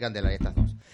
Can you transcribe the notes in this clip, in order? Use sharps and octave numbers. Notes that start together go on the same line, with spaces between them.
F2
F#2
A2